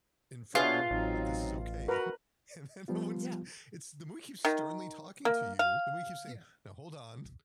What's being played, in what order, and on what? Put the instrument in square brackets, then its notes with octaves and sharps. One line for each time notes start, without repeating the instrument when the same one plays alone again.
[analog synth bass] B2 [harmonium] B3 D4 C#5 [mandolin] F4 [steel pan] G#4 B4
[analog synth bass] A1 [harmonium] F#3 C4 D#4
[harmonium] F#4 F#5 [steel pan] A#4 B4
[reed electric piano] F3 G3 B3 F4
[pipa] D#3
A#3
F5